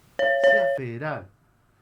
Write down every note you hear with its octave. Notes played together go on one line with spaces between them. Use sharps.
C#5
C#5